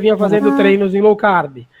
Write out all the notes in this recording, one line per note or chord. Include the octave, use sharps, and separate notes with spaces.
G3
E3
C#4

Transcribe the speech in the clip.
vinha fazendo treinos em low carb.